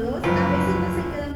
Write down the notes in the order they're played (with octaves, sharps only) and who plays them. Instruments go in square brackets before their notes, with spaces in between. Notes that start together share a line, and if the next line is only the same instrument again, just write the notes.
[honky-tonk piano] F#1 [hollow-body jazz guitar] F#2 F3 F4 [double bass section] F#3 G#3 C#4 [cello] B4